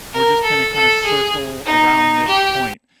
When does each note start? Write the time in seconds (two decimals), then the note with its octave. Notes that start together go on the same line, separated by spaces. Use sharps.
0.13 A#4
0.43 A4
0.74 A4
1.04 G#4
1.66 D#4
2.28 G4